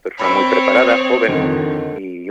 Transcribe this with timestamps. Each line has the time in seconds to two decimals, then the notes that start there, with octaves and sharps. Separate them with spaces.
0.20 C4 C#5 B5 E6 B6
0.82 D#6
1.28 F2 D3 D#3